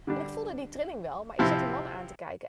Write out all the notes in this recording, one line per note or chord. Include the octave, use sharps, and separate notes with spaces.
D3 G3 D4
C3 F3 C4 E4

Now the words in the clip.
En ik voelde die trilling wel, maar ik zat die man aan te kijken.